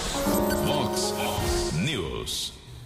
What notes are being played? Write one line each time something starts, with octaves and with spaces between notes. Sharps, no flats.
C#4
F#2 F3 G#3 D4
F4
F#4
F#4
G#4
F4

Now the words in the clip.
Vox News.